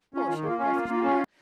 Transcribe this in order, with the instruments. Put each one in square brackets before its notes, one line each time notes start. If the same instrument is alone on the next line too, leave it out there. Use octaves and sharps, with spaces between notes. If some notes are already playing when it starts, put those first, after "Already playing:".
[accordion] C#4 [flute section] F4
[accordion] D#3 [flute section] F4
[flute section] D#4
[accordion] A#3 [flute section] F4 G#4
[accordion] C#4 [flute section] F4
[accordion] A#3
A#3
C#4